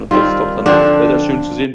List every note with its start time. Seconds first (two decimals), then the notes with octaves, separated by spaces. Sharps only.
0.11 D#3 G3 C4 F4
0.66 D3 F3 C4 D4